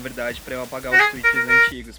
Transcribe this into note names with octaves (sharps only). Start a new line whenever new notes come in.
F#4
G#4
A#4
A#4
A#4